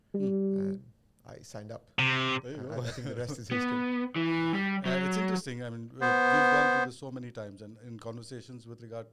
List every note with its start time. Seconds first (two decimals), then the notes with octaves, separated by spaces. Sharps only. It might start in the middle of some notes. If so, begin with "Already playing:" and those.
0.15 G3
1.99 C3
3.51 B3
4.16 E3
4.54 G3
4.86 F#3
6.01 B3 C5